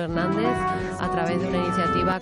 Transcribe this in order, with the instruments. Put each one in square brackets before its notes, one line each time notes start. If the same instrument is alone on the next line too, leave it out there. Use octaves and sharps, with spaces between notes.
[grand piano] F#1 F#2 D#3 G3 [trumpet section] E4
[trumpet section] F#4
[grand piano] G1 F#2 F#3
[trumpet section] F#4
[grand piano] B1 A2 F#3 C4 F#4 [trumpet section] G4
[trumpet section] A4
[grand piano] E1 E2 B2 G3 C4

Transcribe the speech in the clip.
Hernández a través de una iniciativa